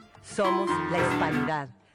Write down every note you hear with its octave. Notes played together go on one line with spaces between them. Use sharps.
E4 F4 C6
F2 D#3 C6
E2 G2 B2 C5
D4
B3